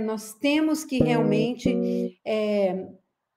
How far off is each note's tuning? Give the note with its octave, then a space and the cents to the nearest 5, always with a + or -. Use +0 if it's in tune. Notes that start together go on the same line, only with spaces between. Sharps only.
D#3 -5 B3 +0
F#3 +0 A#3 +45